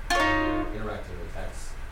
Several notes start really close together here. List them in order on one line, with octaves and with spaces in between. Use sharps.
F4 C#5 D#4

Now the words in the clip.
when you're interacting with text